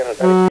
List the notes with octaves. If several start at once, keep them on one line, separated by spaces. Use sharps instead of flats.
F#3